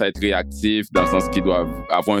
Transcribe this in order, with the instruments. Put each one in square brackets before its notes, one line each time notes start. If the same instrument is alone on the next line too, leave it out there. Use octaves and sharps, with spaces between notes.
[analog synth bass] C#2
[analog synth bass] G#1 [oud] F2 B3 C#4 [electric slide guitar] C#5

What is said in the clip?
à être réactifs dans le sens qu'ils doivent avoir un